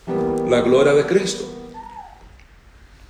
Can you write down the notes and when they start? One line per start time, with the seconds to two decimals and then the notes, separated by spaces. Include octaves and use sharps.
0.07 E3 G3 A#3 B3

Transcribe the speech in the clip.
La gloria de Cristo.